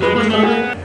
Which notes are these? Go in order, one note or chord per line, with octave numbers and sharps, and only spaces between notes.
G#3 B4
G#3
A3
B3 G#4